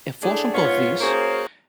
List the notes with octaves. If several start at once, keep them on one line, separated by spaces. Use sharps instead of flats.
A2 A3 D4 G#4
G#2 B3 F4 C#5
A#3 C#4 F#4 G#4 C5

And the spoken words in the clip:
εφόσον το δεις